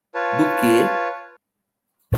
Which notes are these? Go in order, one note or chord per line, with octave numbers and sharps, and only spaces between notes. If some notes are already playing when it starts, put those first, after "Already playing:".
F4 B4 C#5 A5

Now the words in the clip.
do que